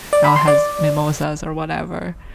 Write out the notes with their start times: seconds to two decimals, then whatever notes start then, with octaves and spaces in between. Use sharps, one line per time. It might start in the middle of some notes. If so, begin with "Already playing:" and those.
0.13 D5
0.24 B5
0.36 C6
0.48 D5